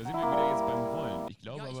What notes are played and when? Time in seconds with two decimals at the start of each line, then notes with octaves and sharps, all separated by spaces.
0.05 F#3
0.14 E4
0.22 A#3
0.31 G3